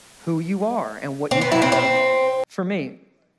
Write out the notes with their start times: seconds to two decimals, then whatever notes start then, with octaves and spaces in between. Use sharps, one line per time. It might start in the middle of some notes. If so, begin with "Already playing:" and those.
1.31 C4
1.41 B3
1.52 E4
1.62 C4
1.72 C4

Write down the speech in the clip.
who you are and what you have for me?